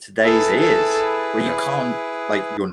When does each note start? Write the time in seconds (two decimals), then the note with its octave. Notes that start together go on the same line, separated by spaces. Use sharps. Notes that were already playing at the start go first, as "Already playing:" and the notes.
0.23 E4 G#4 A4 B4
0.60 A4